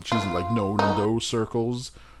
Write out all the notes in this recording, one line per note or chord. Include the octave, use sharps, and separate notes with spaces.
F4
D#4